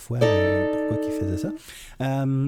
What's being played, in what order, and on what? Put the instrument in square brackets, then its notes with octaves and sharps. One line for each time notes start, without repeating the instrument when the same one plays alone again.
[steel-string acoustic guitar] D#4 A4 D5